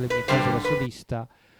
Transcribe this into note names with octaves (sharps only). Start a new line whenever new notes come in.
B4
G2 D3 G3 C5
B4